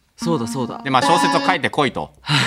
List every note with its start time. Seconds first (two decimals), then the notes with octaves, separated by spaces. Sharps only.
0.22 A#3
1.02 C#4 B5 A6